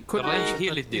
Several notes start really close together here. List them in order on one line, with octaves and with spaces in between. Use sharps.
F#4 D#4 A#4 G#4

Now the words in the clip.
كل الري أنشطة هي اللي تدير.